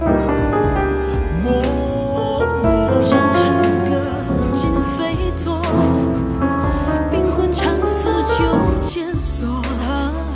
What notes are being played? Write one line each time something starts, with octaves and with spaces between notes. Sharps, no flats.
E4
A#2 G3 A#3 D#4
D4
G#4
G4
B2 G3 B3
A4
A#4
E4
A2 E3 A3 C4
C#4
F4
F4
A#2 F3 G#3 B3 C#4
C#4
C#4
F2 C3 E3 A3
C#4
D4
D#4
G#2 F3 A#3 E4
F4
G4
G#4
A4
A#4
F#2 D#3 G3 C#5